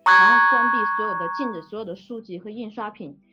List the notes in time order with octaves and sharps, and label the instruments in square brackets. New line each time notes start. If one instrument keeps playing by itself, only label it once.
[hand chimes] A#5 C#6 D#6 F#6 G#6